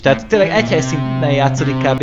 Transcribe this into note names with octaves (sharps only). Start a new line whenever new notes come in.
A2
D3
E3
A#2
C3
C3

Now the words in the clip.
Tehát tényleg egy helyszínen játszódik kb.